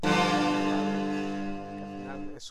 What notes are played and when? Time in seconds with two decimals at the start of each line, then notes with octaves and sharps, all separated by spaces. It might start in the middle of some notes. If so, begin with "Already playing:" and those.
0.03 G2 D3 F3